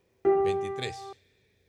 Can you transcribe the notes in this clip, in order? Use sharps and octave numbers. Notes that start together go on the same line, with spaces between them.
G4